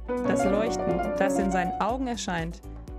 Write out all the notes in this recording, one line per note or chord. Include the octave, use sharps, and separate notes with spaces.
B3 B4
B2 C#4 C#5
F5
D4 D5
F#3
F#4 F#5
D5
F2 F4 F5
F5
D4 D5
C#3 F#3 C#4 C#5
F4 F5
F#5